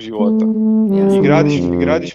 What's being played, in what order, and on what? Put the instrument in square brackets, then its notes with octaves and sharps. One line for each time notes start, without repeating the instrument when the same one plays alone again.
[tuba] A3
A3
G3
D3
F2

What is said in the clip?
života. Jasno. I gradiš, gradiš